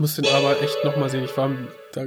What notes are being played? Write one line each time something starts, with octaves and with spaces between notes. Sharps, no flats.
G#4 A4 B4 C#5 D5